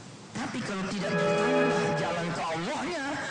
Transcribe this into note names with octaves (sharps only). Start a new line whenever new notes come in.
E3 A#3 G#4 D5 G#5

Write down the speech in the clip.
Tapi kalau tidak bertambah jalan ke Allahnya,